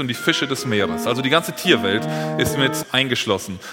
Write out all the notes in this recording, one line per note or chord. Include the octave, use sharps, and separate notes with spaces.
F5
B4
G#4
A#3
A5
D#5
A#3
D#3
A4
D#4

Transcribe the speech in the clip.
und die Fische des Meeres. Also die ganze Tierwelt ist mit eingeschlossen.